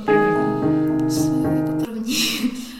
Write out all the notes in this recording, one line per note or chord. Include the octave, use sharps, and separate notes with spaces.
D#3 G#4
C3
D#3
C3
D#3
D#3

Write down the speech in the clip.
první? Co jo, jako první?